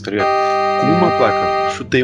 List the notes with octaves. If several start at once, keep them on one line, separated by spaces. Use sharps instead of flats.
G4 D#5 C7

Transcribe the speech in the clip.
tá ligado? Com Uhum. uma placa. Chutei